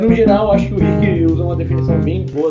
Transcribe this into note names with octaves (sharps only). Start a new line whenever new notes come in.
C2 F3 A#3
C3 G#3 C4
C2
F3 A#3
C3
F2 D#3 G#3
C3
F2
C3
F2
C3
F2 D#3 G#3
C3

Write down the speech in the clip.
no geral, acho que o Rick usa uma definição bem boa,